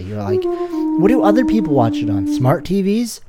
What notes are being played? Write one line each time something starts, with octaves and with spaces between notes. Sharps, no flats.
F#4
F4
F4
D#4
D#4
D4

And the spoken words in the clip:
You're like, what do other people watch it on? Smart TVs?